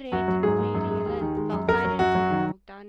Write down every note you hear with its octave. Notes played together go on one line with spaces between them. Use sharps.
F#2 F#4
F#3
G#2 G#4
G#2
F#2
G#3
D#2
D#3
G#3
F#2
F#2 A#4
F#3
F#2 F#4
F#3
D#3